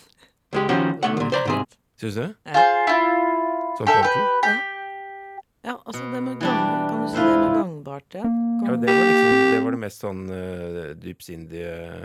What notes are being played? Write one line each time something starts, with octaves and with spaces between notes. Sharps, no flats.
C#2 G#3 G4
D#3 F3 C#4 F#4 G4
B1 A3 F#5
C2 A#2
C5 D5 A#5
G#2 C3 G#4
F4 G#4 C5
E4 F4
G4 A4 E5
G4 B4
G4
B2
E3 G3 D4
E4 F4 B4 C5
A#3
G4
C4